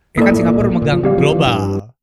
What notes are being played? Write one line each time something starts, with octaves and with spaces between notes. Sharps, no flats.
A2 A#3 E4 A4 D5
A2
A#2
A#2
A#2
A#2
F3
G3 C4 G4 D5 F5
F3
E3
G2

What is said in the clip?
Eh kan Singapura megang global.